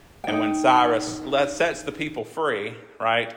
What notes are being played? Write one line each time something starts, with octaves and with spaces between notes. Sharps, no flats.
D#4 G5